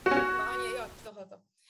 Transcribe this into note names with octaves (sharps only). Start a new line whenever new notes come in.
F#4
C#4
F#4